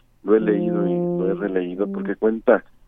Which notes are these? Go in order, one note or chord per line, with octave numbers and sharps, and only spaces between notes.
F3
G3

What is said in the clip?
lo he leído y lo he releído porque cuenta